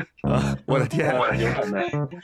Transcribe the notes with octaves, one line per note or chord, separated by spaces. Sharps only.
C#2
D3
E4
G5
C2
G#4
F4
D3